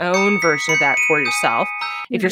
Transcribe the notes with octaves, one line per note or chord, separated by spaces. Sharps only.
A#5 D#6 G6 C#7
B6
B5 C#7
G6
D#7
G#5 D#6 G6
A#5 E6 G6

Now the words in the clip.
own version of that for yourself. If your Mhm.